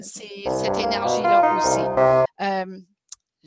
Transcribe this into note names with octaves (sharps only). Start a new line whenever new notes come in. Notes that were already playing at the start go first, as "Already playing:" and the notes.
C2
G2
A#3
B2
F4
D#4
C2
C3